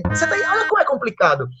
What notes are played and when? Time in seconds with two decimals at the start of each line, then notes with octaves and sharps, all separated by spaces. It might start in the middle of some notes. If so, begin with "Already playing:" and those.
0.05 F2
0.10 G#2 D#4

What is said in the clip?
Você tá... Olha como é complicado.